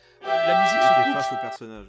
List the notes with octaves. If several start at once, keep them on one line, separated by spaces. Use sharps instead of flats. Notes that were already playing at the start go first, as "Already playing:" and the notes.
G4 E5